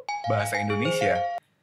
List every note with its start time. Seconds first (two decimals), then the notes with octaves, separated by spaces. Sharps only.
0.09 G#5
0.24 F5
0.40 G#5
0.55 G#5
0.70 G#4
0.85 C5
1.01 F5
1.15 F5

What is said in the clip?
bahasa Indonesia,